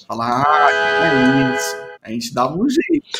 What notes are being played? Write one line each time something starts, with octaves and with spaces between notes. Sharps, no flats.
G#4 B4 E5 G#5 F#6 G6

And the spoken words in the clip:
Falar, ah, então é isso. A gente dava um jeito.